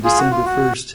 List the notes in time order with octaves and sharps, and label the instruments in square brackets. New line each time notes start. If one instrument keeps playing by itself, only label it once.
[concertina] F4 G#4
F#4
F4
F#4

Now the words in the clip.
December 1st,